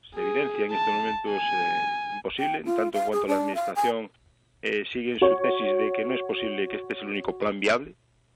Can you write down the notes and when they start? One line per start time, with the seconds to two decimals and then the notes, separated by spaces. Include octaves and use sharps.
0.15 G#4
0.72 A5
1.31 G#5
2.39 G5
2.65 F4
2.94 F5
3.12 G#4
3.27 D4
3.55 F5
3.76 G#5
5.21 F#4 C#5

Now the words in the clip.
se evidencia en estos momentos eh, imposible, en tanto en cuanto la administración eh, sigue en su tesis de que no es posible que este es el único plan viable